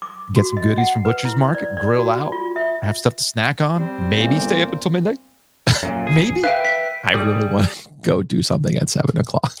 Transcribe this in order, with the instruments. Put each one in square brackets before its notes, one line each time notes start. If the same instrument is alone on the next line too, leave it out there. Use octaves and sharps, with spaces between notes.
[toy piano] D6
F#4
D#5
F#5
B4
E4
D5
D5
F#4
F4
E5
[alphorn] G3 [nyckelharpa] C4
[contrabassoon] G1 [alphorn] A#2
[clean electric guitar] F#2 A#2
G#4
[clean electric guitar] B4 E5 G5 [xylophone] F5
[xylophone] B6
[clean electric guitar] G3 G#4